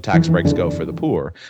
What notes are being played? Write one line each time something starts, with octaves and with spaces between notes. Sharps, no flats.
E3
E3
D3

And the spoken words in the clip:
tax breaks go for the poor,